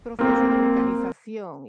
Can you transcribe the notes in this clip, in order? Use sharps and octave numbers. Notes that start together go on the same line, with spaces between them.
A#3 C4